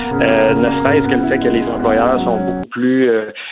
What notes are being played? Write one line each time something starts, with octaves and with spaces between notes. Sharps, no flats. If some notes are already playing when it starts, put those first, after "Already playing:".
Already playing: A#3 B3
C#3
A#3
C#3
A#3
C#3
B3
E4
G#3
G#3
B3
G#3
F#3
C#4